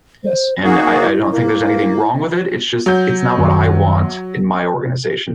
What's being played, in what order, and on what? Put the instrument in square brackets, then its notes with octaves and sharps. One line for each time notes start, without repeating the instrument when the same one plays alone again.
[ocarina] C5
[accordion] A#3 F#4 G#4 [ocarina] D#4
[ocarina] E4
[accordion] A#3 [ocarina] E4
[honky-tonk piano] F#3 G6
[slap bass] F#2 D#3 C4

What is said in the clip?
Yes. And I, I, don't think there's anything wrong with it. It's just, it's not what I want in my organization.